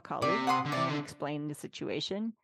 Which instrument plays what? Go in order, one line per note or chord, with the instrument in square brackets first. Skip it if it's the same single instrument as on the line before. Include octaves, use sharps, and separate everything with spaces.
[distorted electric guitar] C3 [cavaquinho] D5
[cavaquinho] F#5 C6 D#6
[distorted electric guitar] D3
[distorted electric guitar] C3 [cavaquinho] D5
[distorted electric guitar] D3